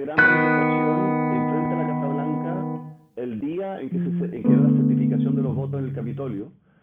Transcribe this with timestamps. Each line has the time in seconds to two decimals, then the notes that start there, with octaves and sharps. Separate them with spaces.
0.18 D#3 B3 F#6
3.92 F3
4.44 D3 A3 B3
5.47 G2 C#3